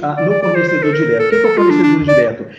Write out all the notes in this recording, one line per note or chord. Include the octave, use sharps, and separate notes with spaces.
D5
D5
D5
C5
C5
A4
A#4
A4
A#4
A4
F4
D4
D4
D5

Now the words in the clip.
ah, no fornecedor direto. O que é, o fornecedor direto?